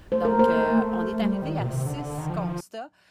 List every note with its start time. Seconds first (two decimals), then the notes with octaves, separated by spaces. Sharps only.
0.12 A3 C5
0.25 A#4
0.33 A#3
0.39 C5
0.56 A3
0.69 A#3
0.76 A3
0.99 A3
1.21 G3
1.42 D#3
1.60 A#2
1.65 C3
1.86 D3
2.18 D#3
2.30 F3